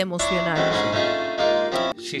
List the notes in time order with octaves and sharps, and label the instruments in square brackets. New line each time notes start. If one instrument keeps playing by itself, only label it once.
[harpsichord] D4 E4 C#5
E3 F#3 G#3 A3 C4 C#4
G#2 G#3 C#4 G#4 B5
A3 C#4 D#4 F4 G#4
G#3 A#3 D#4 F4
F3 C4 C#4 E4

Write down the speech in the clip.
emocional. Sí. Sí,